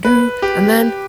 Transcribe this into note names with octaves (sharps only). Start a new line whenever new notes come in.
B4
G4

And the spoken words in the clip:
do, and then